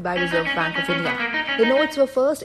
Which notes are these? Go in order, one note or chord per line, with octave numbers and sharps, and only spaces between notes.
C#4
D#4
C#4
D#4
C#4
C#4
B3
A#3
D#4
C#4
D#4
D#4